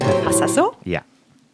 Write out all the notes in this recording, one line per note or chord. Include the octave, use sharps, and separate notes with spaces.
A2 C3 F#3 C4